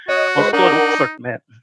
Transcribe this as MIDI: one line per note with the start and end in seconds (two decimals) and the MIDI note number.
0.09 0.49 66
0.09 0.31 73
0.09 0.28 75
0.38 0.50 56
0.38 0.49 71
0.38 0.49 72
0.53 0.98 62
0.53 1.13 63
0.53 0.94 70
0.53 0.94 78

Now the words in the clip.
Og han står oppført med,